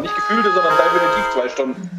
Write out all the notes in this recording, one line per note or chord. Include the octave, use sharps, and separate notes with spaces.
G#4
E4 A#4 C5